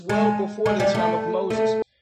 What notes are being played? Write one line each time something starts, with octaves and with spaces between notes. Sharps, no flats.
G#3
G#3
G3
A3
A3